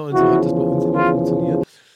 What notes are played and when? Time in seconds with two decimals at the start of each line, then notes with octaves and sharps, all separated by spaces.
0.13 E2 C#3 F3 E4 F#4
0.95 F4